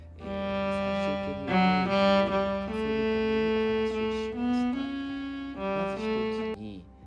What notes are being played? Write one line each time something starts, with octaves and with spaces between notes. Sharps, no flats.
G3
F#3
G3
G3
A3
A3
B3
C#4
G3
A3